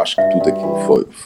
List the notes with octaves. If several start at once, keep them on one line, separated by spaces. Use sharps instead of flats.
G2 E5
G2
E3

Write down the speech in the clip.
Acho que tudo aquilo foi,